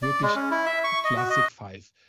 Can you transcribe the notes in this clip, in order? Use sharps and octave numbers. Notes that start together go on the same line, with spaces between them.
D5
G#3
C#4
E4
E5
C#6
D#5
F#4
D#5